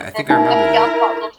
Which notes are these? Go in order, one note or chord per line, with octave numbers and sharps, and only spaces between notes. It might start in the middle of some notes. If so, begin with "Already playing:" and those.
D#4 E4 A#4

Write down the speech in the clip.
I think I remember else that.